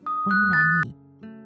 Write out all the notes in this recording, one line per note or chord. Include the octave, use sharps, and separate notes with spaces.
D#6
F#6
A6